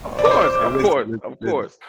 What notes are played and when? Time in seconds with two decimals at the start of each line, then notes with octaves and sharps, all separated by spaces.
0.19 D5
0.25 D6
0.31 C5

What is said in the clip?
Of course, of listen, course, listen, of course.